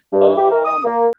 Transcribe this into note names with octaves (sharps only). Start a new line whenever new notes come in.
G2
G4
A#4
D#6
A#3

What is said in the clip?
Э,